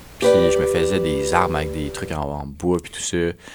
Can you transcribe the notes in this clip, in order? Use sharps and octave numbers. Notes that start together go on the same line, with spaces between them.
G4 B4 D5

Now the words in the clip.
puis je me faisais des armes avec des trucs en, bois puis tout ça.